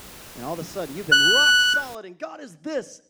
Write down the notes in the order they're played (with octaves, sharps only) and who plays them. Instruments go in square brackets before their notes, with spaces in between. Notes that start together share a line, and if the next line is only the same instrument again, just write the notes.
[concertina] F#6